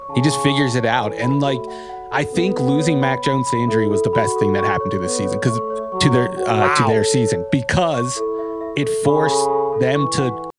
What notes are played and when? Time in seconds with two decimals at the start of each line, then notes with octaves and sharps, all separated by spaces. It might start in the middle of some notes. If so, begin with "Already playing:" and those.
Already playing: C#5 C#6
0.09 C#3 A5
0.33 C#6
0.54 A5
0.78 C#5
1.00 E3 A4
1.22 B5
1.45 A3 F#4
1.67 F#5
1.89 F#5
2.11 A4
2.34 B3 A4
2.56 F#5
2.78 C#5
3.02 B5
3.24 B5
3.47 B5
3.68 E4 A4
3.91 A4
4.13 F#4 B5
4.36 A4
4.58 C#6
4.80 C#5
5.03 B3 C#5
5.25 C#5
5.47 A3 C#6
5.70 C#5
5.92 F#3 C#6
6.15 C#5
6.37 F#4 C#5
6.59 C#5
6.82 A4 A5
7.04 C#5
7.27 C#5
7.49 C#5
7.71 C#5
7.93 C#6
8.16 E4 A4
8.39 E5
8.61 E5
8.83 A4
9.06 C#3 B5
9.29 A4
9.50 A4
9.72 A4
9.95 E3 C#6
10.17 F#5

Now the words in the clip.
He just figures it out, and like I think losing Mac Jones to injury was the best thing that happened to this season because to their uh, to their season because it forced them to